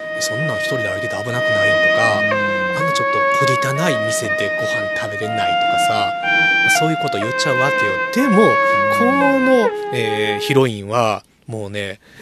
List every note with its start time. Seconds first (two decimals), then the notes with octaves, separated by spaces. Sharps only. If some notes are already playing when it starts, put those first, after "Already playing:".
Already playing: D#5
1.32 D#5
2.31 C5
2.80 C#5
3.78 D#5
4.29 D#5
5.27 F5
6.25 G5
6.75 F5
7.23 C5
8.22 C#5
9.21 C5
9.70 G#4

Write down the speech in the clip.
えそんなん一人で歩いてて危なくないん？とか、うんあんなちょっと小汚い店でご飯食べれない？とかさ、まあそういうこと言っちゃうわけよ。でも、うん。この、えーヒロインはもうね